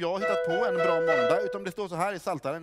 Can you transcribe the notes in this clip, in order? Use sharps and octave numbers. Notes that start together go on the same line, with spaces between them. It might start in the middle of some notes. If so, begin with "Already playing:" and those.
B4 E5
F#5
E5
E5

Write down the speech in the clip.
jag har hittat på en bra måndag, utan det står så här i Psaltaren